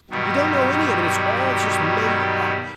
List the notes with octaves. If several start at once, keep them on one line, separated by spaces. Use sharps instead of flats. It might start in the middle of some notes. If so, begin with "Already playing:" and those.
G2 B2 D#3 F#3 G3